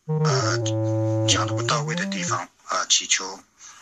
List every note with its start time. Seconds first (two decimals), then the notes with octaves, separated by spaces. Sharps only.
0.09 D#3
0.19 D#3
0.30 C3
0.41 A2
0.51 A#2
0.61 A2
1.32 G2
1.37 A2
1.49 A2
1.59 A#2
1.70 D#3
1.77 D3
1.86 D#3
1.94 F3
2.02 G3
2.18 F3
2.28 A#2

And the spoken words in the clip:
呃，讲的不到位的地方啊，祈求